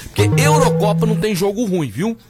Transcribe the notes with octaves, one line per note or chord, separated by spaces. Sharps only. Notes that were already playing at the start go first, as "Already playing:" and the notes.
G#2
D#3
D#3
E3